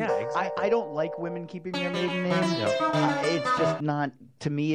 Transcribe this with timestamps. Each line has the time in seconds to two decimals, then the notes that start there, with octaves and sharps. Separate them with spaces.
0.08 A#4 C5 D5 F#5 G5 A#5
1.74 C#4
1.94 G3
2.08 C#4
2.30 E3
2.42 E4
2.66 C5
2.80 D#4
2.93 D3
3.08 C#4
3.23 D5
3.45 B3
3.57 D#2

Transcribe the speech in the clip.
Yeah, exactly. I, I don't like women keeping their maiden name. Yep. Uh, it's just not to me.